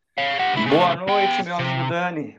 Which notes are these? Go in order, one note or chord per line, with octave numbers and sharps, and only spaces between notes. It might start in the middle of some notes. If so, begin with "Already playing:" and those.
C#5 F5
G4 F#5
C#3 E4
C#3 A3
B2 G5
C3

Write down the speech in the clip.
Boa noite, meu amigo Dani.